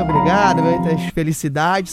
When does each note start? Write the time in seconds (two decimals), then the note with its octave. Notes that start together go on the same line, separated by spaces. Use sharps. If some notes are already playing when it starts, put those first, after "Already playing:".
Already playing: C2 D#3 F5
0.09 B5
0.15 F#3 A#5
0.42 C3 A#5
0.70 F3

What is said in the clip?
obrigado, muitas felicidades.